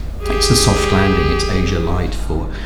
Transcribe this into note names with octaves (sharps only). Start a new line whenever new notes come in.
G4 G#4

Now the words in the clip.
It's the soft landing. It's Asia light for